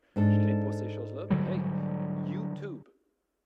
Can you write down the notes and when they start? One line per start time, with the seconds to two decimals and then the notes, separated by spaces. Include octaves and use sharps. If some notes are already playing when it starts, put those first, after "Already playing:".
0.16 G#2 D4 A4
1.30 D3 F#3 G3